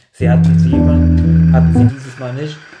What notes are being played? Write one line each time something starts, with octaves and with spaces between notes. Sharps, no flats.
F#2 E3
E2 E3 D4
E2 E3
A2 B3